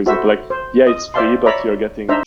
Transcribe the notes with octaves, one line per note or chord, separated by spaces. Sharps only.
E4 F#4 A4 C5 E5
C5
D#5
C5 D5 E5 F5 A5 C6
C#5 D5 E5 A#5 B5
D4 D#4 C5 E5 A#5